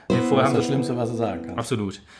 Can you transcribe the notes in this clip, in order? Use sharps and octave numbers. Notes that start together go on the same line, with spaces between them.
B3 E4 C5